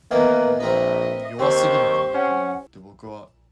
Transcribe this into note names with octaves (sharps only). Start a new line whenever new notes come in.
D#3 E3 A#3 B3 B4
A#1 C4 A#4 B4 D#5 E5
D#2 C4 G4 C5 C#6
C#4 F#5